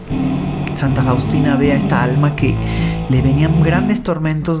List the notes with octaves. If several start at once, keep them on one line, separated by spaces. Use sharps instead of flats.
F#1 F#2 D3 C4
A1 G2 D3 B3
C4
C4
A3
C4
B3
F#1 F#2 D3 C4
A3
G3
F#3
D3
A1 A2
E3
E1 D2 D3
F#3
B3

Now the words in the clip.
Santa Faustina ve a esta alma que le venían grandes tormentos,